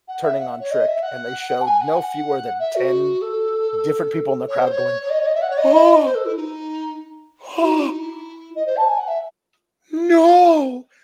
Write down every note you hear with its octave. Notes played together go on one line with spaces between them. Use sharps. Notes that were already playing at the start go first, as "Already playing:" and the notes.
F#5
E5
F#5
C#5
D#5
E5
F#5
A5
G#5
F#5
G#5
F#5
E5
F#4
A4
C#5
C5
C#5
C#5
D#5
C#5
D#5
E5
F#5
C#5
D#5
C5
A4
E4
D#4
F#4
E4
D#4
E4
D#5
C5
A5
G#5
F#5
E5